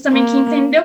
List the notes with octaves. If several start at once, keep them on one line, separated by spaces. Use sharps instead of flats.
A#3